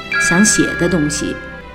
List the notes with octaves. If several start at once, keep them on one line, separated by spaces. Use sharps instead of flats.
F6 G#6 D7